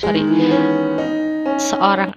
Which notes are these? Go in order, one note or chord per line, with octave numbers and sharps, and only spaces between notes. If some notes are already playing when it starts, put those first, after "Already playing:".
G#3
D#3
E3
B3
C#4
D#4
C#4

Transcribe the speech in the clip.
sorry seorang